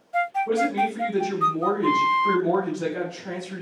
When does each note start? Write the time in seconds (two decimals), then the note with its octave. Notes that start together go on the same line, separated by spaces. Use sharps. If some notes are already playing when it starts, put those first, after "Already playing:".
0.14 F5
0.35 G5
0.57 F5
0.78 G5
0.99 F5
1.20 G5
1.41 D#6
1.62 D#6
1.84 C6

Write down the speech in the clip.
What does it mean for you that your mortgage, for your mortgage, that God transferred